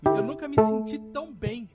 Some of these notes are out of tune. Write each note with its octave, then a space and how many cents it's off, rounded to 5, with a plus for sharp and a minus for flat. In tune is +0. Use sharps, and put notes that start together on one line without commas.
E4 -25 G4 +0
A3 -25 A4 +0